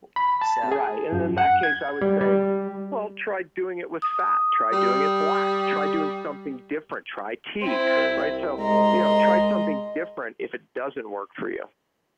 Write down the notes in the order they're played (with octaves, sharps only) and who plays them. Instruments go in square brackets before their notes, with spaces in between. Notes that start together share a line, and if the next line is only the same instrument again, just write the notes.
[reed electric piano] B5
A5
G#4
F#2
F#5
G#6
G3
G3
[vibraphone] D#6
[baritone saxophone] G3
[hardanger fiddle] C4 E4 [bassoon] C5
[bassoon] C2
[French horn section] G#3 D#5 [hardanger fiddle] A#5 C6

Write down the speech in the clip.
So right, and in that case, I would say well, try doing it with fat. Try doing it black. Try doing something different. Try tea, right? So, you know, try something different if it doesn't work for you.